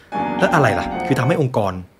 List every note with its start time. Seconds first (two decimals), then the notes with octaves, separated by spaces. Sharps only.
0.12 E2 C#3 F#3 A#3 D4 G#5
0.39 G5
0.65 F5
0.91 A#2 F3 A3 F#5
1.18 F#5